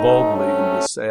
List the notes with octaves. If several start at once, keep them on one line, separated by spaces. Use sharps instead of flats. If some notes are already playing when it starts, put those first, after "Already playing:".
Already playing: C3 F#3 A3 D#4
C#4